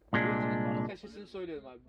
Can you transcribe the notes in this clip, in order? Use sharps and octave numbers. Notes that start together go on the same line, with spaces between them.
C2 A#2 G#3 D4